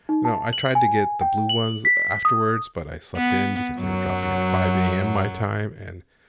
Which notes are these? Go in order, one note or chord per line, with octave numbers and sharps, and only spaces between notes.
D#4
A5
F#7
G#5
G5
F#7
B6
D#6
B3
F#2 F#3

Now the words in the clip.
you know, I tried to get the blue ones afterwards, but I slept in because they were dropping at 5 a.m. my time and